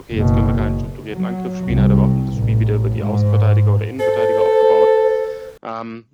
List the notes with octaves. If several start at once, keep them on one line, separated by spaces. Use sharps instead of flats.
F#1 B2
F#3
C2
A1
G#2
A4 C5